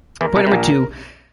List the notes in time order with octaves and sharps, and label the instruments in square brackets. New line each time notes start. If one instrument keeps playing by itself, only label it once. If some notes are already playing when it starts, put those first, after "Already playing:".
[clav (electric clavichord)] E2 E3 [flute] A#4
[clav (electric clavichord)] C2 C3
C3
A#1 A#2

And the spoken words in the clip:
Point number two,